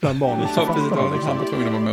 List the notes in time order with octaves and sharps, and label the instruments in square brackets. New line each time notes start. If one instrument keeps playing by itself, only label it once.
[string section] F#3 A3 D4 G4 [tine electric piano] G5
[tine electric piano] A5
B5
C6
C6
[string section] A3 E4 G4 D5